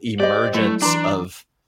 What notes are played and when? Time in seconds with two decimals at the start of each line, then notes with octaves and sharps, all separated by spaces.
0.20 G4 C5 D5 D#5
0.55 F#3 A3 E4
0.82 E3 D4 A#5 C6 D6